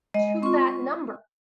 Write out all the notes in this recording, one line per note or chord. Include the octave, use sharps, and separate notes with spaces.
G#3 D#5
C4 F4 C#6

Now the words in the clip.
to that number.